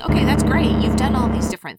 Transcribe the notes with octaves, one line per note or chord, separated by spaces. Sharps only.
D2 G#2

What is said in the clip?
okay, that's great. You've done all these different